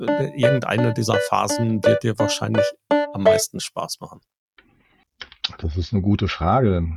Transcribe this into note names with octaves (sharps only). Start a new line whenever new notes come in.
D4
B4 D5
D4
B4 D5
D4
B4 D5
D4
B4 D5
D4
A4 E5